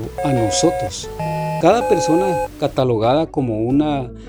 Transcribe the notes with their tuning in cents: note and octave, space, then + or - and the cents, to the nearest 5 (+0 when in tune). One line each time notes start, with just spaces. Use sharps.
C#5 -35 F#5 -35
D#3 +40 D#5 +0 A5 -45
C5 -30 G#5 +15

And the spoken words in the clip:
a, nosotros. Cada persona catalogada como una